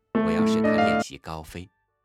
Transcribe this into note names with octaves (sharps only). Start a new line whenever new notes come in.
A3
A2
D4 D#5
F5